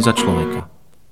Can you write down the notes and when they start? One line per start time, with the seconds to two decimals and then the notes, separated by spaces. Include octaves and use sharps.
0.03 C6
0.17 B2 F#3 A#3 B5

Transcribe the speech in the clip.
za človeka.